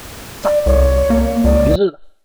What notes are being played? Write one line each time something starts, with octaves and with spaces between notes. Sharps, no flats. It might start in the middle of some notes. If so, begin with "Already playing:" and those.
D5
C2 C#5
A#3
C#2 D5